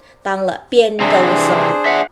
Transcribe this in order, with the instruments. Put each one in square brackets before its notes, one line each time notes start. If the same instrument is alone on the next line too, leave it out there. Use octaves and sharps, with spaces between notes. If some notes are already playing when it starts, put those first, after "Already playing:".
[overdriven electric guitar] C3 E3 [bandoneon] D4 G#4 C5
[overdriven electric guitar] E5 F#5